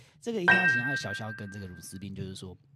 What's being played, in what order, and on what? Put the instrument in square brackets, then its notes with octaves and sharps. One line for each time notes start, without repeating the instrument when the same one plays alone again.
[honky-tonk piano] G6 A#6 E7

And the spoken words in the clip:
这个一定要请教小肖跟这个鲁斯宾，就是说，